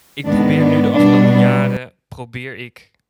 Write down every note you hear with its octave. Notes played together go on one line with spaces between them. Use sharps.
G#2 D#3 G#3 B3 D4
D4
B2 G3 B3 D4